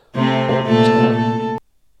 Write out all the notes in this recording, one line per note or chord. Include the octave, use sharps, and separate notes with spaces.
C3 A3 C4
A#2 A3 A4
A4